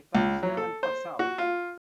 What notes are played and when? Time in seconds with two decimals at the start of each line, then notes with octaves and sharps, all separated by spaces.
0.15 C#2
0.43 F#3
0.57 A4
0.83 C5
1.19 F#4
1.38 F4